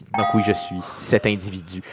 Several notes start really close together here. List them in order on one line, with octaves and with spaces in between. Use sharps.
G5 D#6 F5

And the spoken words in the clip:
Donc, oui, je suis cet individu.